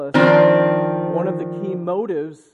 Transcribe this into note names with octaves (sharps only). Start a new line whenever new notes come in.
D#3 F3 C4 D4